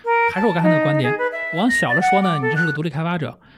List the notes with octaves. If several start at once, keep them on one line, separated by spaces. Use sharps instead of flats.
A#4
A5
D#4
G#4
B4
E5
A#6
D5
F#5
D6
A4
F#6